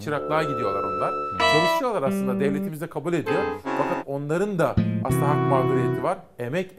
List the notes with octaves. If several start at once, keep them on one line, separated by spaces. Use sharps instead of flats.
D2 E6
A#3 E4 D5 E5 B5
G3
G2 C4 G#4 A4 C5
C#3 C4 E4 F#4 D#5 A5
A2 F3 G#3
F#2 C3 E3 E4 F#4